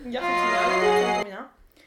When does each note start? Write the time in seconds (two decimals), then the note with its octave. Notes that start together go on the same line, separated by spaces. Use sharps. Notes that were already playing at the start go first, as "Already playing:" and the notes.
0.19 F#3 F4 D#5 C7
0.82 G#4 F#5